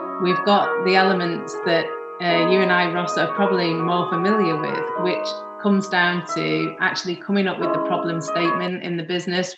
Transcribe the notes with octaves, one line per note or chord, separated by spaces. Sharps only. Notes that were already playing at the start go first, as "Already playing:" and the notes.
Already playing: F#3 C#4 E4 C#5 D#5
C#5
A#4
G#4
G#4
A#4
G#3 B3 D#4 G#4
D#5
D#5
C#5
A#4
B4
G#4
F#4
G#4
F#4
G#4
B4
A#4
B4
G#3 D#4
E5
G#3 C#4 E4
D#5
B4
C#5